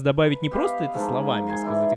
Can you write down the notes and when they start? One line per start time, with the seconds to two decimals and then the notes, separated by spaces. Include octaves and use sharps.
0.24 B4
0.51 B3 G4 D#5 F5
0.93 G#2 F3 A#3 G#4
1.47 G#5 C6
1.62 E3 E4 D5